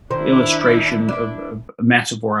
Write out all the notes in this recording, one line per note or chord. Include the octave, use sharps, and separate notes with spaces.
D#3 D4 E4 C5
D4 E4